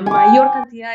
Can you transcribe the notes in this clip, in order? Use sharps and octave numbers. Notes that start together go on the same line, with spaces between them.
G5 G#5 D6